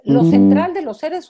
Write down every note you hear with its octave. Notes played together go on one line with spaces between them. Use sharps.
C#3
E3
G2